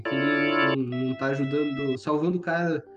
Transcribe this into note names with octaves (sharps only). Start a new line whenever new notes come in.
E4 F4 A4 C#5 D5
E5